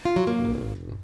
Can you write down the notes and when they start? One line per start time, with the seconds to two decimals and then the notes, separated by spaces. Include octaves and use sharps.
0.05 F4
0.16 F#3
0.27 A#3